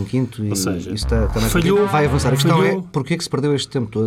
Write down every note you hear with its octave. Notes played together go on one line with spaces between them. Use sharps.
C2
E1
G3
D#2
C#3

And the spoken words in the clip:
um quinto, e seja, isso está, está mais falhou, vai avançar. A questão falhou, é porquê que se perdeu este tempo todo?